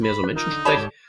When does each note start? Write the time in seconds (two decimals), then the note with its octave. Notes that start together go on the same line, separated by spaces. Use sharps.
0.03 B5
0.23 B4
0.36 D#4 F4 A#4
0.51 D3
0.65 G4 C#5 A5 B5
0.77 G#2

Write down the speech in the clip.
mehr so Menschensprech